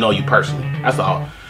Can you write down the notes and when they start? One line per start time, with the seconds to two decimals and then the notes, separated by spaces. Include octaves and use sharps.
0.12 D3
0.18 C#3
0.33 D3
0.48 D3
0.58 C3
0.63 C#3
0.74 D#3
0.77 D3
0.93 D3
1.07 D3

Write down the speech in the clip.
know you personally. That's all.